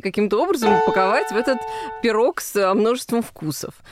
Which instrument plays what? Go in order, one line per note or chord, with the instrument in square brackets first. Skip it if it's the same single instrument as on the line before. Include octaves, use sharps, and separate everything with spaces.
[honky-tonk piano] A4 F#5